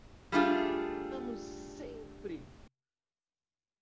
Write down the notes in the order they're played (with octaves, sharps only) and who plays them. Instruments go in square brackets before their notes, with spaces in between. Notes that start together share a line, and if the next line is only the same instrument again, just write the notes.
[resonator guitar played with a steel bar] G3 A3 D4 F4 G#4